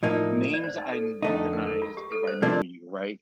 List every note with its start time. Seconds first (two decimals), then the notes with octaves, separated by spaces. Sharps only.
0.03 A2 F3 A#3 D#4 A#4 D5
0.53 D5
0.64 C5
0.78 D#4
0.93 A4
1.22 F2 D3 A3 D#4
1.53 A#4
1.67 A4
1.82 F4
1.97 G4
2.12 A4
2.27 C5
2.42 C3 F3 A3 D4 A#4 D5